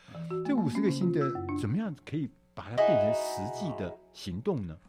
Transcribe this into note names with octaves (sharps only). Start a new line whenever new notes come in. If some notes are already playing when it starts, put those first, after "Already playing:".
E3
F#4
A3
A#3
C#4
C#3
F4
E6
F#2
D4
D#4 E4 F#4 G#4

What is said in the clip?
嗯这五十个心得怎么样可以把它变成实际的行动呢？